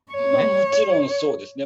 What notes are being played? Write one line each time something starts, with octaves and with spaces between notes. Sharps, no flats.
C#5